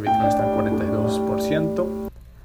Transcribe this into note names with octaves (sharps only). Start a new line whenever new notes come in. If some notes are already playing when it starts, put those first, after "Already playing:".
A2 G5
D4
G3
A2
A2
D4
G3